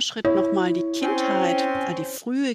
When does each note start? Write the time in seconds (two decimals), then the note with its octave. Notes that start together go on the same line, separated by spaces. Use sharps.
0.25 E4 C#5
1.03 C4 C#4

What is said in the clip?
Schritt nochmal die Kindheit, äh, die frühe